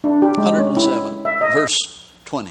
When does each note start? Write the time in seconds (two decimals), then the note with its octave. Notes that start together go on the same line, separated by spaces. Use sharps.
0.04 D4
0.22 G4
0.38 G#3
0.59 C#4
0.77 E4
1.25 E5
1.41 D#5